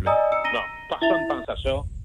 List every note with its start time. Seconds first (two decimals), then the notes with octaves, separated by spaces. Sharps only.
0.06 D5 D#5 G#5 A#5 D#6 E6
0.32 E6 C#7
0.44 A#5 A#6 D#7 G7
1.02 E4 E5 A6 F7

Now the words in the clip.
Là. Non, personne ne pense à ça.